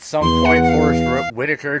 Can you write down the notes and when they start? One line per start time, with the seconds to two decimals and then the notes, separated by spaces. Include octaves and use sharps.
0.21 E2 C6
0.45 F#5
0.63 F#5
0.69 F5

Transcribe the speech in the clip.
some point, Forest Whitaker